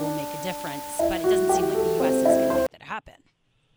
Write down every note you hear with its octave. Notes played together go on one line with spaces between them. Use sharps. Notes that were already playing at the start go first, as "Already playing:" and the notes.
Already playing: D4
E4
F#4
G4
A4
C4
E4
C5